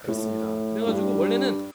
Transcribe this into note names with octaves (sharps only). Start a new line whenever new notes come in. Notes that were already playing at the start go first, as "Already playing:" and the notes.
A2
G2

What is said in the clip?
그렇습니다. 그래가지고 원래는